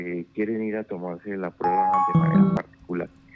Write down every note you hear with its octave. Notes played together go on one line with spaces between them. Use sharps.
G#5
C#6
E3
G3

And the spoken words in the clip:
quieren ir a tomarse la prueba de manera particular.